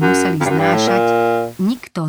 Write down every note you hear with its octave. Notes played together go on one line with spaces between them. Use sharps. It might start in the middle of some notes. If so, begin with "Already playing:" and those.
F#2
F2
G2
F#2
G2
A2
A#2